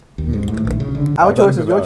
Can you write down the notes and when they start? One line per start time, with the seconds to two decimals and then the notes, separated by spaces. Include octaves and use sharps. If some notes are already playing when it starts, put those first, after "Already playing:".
0.18 D#2
0.33 G#2
0.49 A2
0.65 A#1
0.80 C#3
0.95 D3